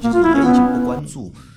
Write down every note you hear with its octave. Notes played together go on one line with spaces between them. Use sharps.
A#3
F4
E4
C#4
B3